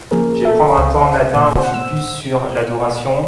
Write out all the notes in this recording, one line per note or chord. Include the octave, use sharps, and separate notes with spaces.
C#3 F3 A#3 G#4 A#4
A4 E5
C#2 C5 E5
A#2
C5 F#5
E6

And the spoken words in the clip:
Je vais prendre un temps le matin où je suis plus sur l'adoration